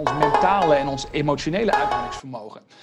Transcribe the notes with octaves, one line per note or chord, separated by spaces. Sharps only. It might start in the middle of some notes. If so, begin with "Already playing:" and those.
F#4
A4
G#4
G#4
G#4
F#4